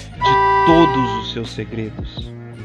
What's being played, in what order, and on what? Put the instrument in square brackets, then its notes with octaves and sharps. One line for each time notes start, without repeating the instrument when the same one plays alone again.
[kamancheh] G4 B5